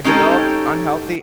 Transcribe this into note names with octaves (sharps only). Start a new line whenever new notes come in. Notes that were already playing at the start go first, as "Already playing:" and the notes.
G#3 C#4 D#4 G4 A4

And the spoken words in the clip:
developed unhealthy